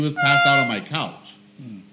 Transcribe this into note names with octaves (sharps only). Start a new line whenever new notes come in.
F5